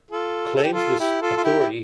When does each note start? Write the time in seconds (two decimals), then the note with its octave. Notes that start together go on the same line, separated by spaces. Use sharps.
0.11 F4 A4
0.56 A4
0.64 G4
0.72 F4 A4
1.00 E4 G4
1.22 F4 A4
1.37 F4
1.44 E4 G4
1.60 E4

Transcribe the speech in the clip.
claims this authority.